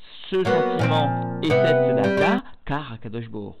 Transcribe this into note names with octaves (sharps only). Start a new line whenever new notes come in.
F#3 A#3 B3
A#2 F3 C4
C3 B3
G3
G3 D5